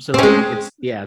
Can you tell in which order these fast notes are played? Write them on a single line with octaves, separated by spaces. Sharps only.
C4 C#4 G#3